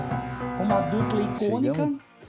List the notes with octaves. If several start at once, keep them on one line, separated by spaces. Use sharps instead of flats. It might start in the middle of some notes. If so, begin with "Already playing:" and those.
Already playing: C2 B2 G5
C2
B3
C2 D5 F5
B2